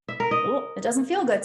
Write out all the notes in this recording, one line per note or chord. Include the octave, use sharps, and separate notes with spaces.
E5
A#4
D#5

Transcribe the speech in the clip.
oh, it doesn't feel good.